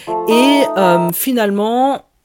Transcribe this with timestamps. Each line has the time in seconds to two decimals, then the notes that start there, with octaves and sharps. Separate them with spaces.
0.07 F3 A3
0.30 D#4
0.81 A#4 E5 G5 A#5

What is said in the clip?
Et euh, finalement